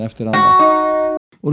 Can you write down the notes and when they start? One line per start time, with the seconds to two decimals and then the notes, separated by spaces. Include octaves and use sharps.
0.33 F#4
0.59 D#4